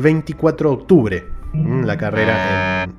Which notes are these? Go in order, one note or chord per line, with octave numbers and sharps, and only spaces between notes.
D#3 F3
F#2 F#3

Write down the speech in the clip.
24 de octubre, la carrera en,